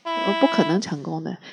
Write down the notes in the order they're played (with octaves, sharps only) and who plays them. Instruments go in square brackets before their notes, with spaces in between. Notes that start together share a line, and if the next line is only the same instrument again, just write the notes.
[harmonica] E4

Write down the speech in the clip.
呃，不可能成功的。